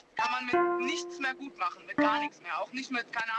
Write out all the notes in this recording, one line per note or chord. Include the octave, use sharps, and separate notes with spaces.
A5
F4
D4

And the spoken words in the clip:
kann man mit nichts mehr gut machen, mit gar nichts mehr, auch nicht mit, keine